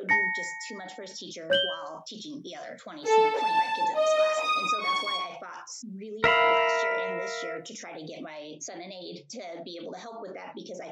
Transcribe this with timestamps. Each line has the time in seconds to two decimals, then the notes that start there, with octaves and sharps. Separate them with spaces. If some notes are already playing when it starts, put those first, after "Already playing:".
0.09 A5 A#6 C#7
1.50 C#5 G6 F#7 G7
3.05 A4
3.39 A5
3.95 D#5
4.41 D#6
4.82 C#6
6.24 A#4 E5 F5 B5